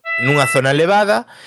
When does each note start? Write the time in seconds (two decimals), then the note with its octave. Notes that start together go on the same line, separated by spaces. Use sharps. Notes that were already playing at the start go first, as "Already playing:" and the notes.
0.06 E5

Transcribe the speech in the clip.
nunha zona elevada